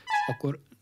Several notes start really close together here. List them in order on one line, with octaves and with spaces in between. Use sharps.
B5 A5 G#5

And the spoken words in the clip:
akkor